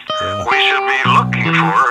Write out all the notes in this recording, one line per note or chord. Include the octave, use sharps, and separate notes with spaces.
D#5
G4
B1
E3